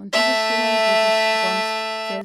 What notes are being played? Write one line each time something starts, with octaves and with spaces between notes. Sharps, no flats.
A3 E5